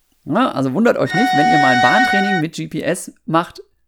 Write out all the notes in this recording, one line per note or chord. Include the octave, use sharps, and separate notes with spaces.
F#5 A#6